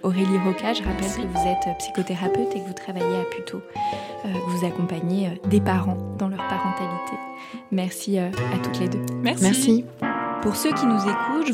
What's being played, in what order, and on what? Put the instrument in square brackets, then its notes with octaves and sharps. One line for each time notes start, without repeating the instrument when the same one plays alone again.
[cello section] D#4 G#4
[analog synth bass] C2 [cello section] E4 F#4
[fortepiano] G5
G4
A#4
[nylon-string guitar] G#5
D5
B4
F#4
G2
[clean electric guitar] C4 [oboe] C#5 [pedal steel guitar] B5
[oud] B2 F#4
[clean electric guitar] A#3 C#4 D4 E4 F4 A#4
D#3 G#3 C4 F4 G4
A#3 B3 A#4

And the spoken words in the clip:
Aurélie Roca. Je rappelle Merci. que vous êtes psychothérapeute et que vous travaillez à Puto, euh, que vous accompagnez euh, des parents dans leur parentalité. Merci euh, à toutes les deux. Merci. Merci. Pour ceux qui nous écoutent, je